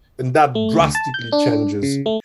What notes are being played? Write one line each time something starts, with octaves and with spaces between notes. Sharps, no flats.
A3
D2
A5
G6
D4
C#3
A3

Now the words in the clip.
and that drastically changes